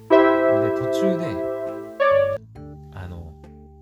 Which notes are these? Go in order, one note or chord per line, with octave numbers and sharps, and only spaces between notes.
E4 G4 C5 E5
C#5 D5